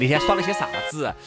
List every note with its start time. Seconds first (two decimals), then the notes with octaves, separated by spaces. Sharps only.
0.15 F4 C#5 B5 D#6
0.41 D#5 G#5
0.74 C5 F5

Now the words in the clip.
那天耍了些啥子？